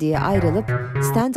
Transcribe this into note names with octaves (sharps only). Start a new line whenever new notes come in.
C#3
G#2
A2
B2
C#3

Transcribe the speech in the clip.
diye ayrılıp stent